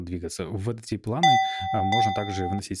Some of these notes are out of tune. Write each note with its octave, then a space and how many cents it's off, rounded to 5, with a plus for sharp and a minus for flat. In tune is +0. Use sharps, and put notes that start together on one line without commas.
G5 -35
G5 -20